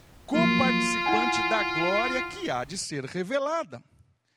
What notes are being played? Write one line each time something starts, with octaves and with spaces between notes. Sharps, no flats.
F3 F#3 A#3 F4
E4 F#5 G#5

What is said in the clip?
coparticipante da glória que há de ser revelada.